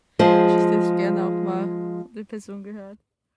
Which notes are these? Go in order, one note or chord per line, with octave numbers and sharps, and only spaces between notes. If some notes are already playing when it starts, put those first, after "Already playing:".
F3 G#3 G#4 C5